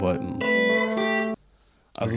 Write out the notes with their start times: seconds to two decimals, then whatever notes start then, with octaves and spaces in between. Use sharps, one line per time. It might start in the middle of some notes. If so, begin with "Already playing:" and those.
Already playing: C4
0.41 A3 B4
0.55 G3
0.69 A3
0.84 A3
0.97 A3 G4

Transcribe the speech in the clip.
wollten. Also